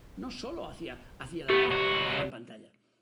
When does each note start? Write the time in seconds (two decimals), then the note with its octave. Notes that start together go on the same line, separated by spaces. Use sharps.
1.50 A3 B3 G4
1.71 C#2 F#4